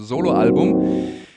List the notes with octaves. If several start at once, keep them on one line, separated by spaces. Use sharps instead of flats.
D#2 A2 D#3 F#3 C4 F#4